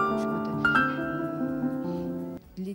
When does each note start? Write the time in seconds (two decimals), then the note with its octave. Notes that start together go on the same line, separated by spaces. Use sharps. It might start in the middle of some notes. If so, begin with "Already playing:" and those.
Already playing: D3 A3 G4 D6 F6
0.10 A3
0.32 A3
0.53 D3
0.65 F6
0.75 C4 E6 G6
0.97 E4
1.19 E4
1.40 C4
1.62 C4
1.84 F3
2.05 C4